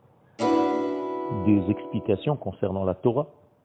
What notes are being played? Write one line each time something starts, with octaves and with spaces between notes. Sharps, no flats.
C#4 D4 E4 F#4 B4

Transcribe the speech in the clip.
des explications concernant la Torah?